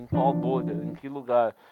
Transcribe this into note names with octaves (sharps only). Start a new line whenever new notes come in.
E3 F3 D4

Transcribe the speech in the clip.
Em qual bolha? Em que lugar?